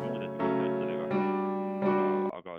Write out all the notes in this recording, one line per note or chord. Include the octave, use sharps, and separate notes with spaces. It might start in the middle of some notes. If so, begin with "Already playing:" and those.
Already playing: C#3 F#3 A3 C#4
C#3 F#3 A3 C#4
G3 D4 F#4
G3 D4 F#4